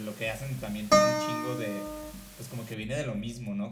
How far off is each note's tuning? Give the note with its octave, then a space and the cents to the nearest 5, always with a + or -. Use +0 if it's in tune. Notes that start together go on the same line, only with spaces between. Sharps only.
D#4 -35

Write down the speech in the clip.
lo que hacen, también tiene un chingo de, pues como que viene de lo mismo, ¿no?